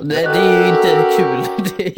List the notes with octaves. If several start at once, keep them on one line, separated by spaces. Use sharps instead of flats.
C#4 F#4 G4 A4 A#4 D#5 F#6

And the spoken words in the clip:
det, det, är ju inte kul. Det